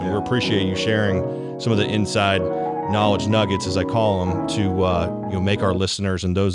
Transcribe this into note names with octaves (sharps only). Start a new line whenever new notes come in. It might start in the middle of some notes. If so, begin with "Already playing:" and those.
Already playing: F#2 E3 B3 E4 G#5
F#5
B4
F#2 D#3 F#3 A#3 B4
C#5
C#3 F#3 A#3 D#4 C#5
C#3 F#3 B3 D#4
D#3 F#3 A#3 E4 C#5
F#5
G#5
G#5
A#5
G#5
B2 G#3 C#4 E4 A#5
B5
B5
D#3 F#3 C#4
B5
A#5
E2 D#3 A#3 C#4 E4 G#5
F#5
A#2 G#3 D#4 G#5
G#5
A#2 A#3 D#4 B4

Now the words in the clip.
And yeah. we appreciate you sharing some of the inside knowledge nuggets, as I call them, to uh, you know make our listeners and those